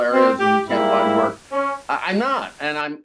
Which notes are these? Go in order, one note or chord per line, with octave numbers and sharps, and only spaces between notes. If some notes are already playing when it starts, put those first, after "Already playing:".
C4
G4
G#2 G3 A#3 E4
C#4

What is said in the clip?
areas and can't find work. I, I'm not, and I'm